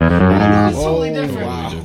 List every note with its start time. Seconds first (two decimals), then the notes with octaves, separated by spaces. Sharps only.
0.01 E2
0.10 F2
0.20 F#2
0.31 G2
0.40 G#2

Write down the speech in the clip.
Totally I know it's different. totally Oh, different, wow.